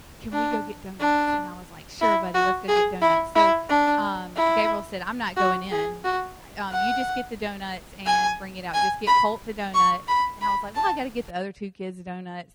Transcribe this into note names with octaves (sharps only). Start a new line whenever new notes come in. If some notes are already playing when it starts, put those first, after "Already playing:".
D4
D4
E4
F#4
G#4
E4
E4
D4
E4
F#4
G#4
F#4
F#5
G#5
G#5
B5
C#6
B5
B5
A5